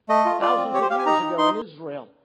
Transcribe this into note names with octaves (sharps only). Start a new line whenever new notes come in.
A3 D#5
F4
F4 D5
C4
G4 C#5
C5
G4 F5
G#5
D#4 A#5
D#4
D#4 C6